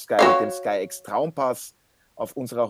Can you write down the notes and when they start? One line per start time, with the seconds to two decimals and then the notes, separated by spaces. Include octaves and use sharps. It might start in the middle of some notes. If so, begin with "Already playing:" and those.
0.19 F#4 C#5 F5